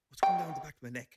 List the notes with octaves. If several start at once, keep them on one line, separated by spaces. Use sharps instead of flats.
G5